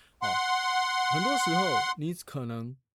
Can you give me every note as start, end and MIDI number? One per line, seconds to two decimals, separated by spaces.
0.22 1.91 78
0.22 1.91 84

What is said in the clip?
哦，很多时候你可能